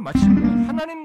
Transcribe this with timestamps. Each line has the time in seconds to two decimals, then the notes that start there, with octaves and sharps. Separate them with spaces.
0.15 C4
0.22 G3
0.29 B3
0.37 D4
0.44 A#3